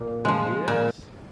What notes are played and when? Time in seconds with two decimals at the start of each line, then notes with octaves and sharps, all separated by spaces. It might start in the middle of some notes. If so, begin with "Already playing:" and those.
Already playing: A#2 A#3
0.25 F3 G#3
0.68 A#2